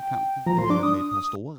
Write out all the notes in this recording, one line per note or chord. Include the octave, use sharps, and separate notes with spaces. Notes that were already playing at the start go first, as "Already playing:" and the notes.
Already playing: G5
F3 A#5
F3 C6
D4 D6
D#6